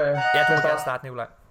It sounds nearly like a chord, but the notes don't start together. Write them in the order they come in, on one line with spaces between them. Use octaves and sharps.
F#5 A#5 F#6 D#5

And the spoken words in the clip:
Øh, Ja, skal du jeg må gerne starte, Nikolaj.